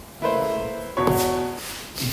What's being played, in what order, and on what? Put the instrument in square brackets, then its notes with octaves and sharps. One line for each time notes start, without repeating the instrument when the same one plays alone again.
[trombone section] C#3 A3 A#3 [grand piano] E4 B4 C5
[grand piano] E2 B2 C#5 [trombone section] F#4